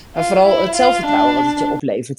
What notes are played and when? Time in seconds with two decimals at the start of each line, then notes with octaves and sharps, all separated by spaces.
0.16 F4
0.46 E4
0.76 F4
1.06 D4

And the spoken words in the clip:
Maar vooral het zelfvertrouwen wat het je oplevert.